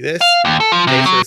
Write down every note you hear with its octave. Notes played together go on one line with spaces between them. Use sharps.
F5
D#2
A4
F3
C3
F#3